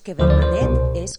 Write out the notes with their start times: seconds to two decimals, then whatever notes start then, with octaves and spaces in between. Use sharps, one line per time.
0.19 D2 D3 F3 C5
0.30 D5
0.42 C5
0.61 C2 B2